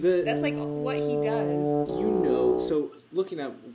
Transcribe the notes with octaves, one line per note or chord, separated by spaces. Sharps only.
D3
B1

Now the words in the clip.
The- That's like what he does. you know, so looking up,